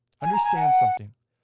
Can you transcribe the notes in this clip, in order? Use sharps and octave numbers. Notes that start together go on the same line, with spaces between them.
G#5
A#5
G#5
F#5